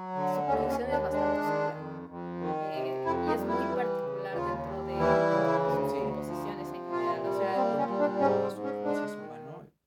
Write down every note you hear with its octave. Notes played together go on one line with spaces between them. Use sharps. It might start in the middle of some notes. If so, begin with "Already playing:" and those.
Already playing: F#3
D3
D#2 C#4
C#4
D#2
D4
G#3 D4
D#3
F2
F2
D#3
C3
F2 E4
D#4
G3
E4
E3
C#3
D#2 F4
G3
E3 E4
C#3
D2
D2
F3
C3
A#2 F4
G3
A#2 C4
C#4
G3
D4
G#2 C#4
C4
G#2
C#4
G#3 D4
D#3